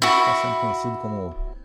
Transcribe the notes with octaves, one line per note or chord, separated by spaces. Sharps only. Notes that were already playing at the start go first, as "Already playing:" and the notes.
E4 F#4